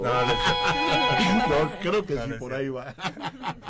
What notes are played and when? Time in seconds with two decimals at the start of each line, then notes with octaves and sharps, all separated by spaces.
0.13 B4 F#5 G#5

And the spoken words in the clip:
No, no. No, creo que sí, por ahí va.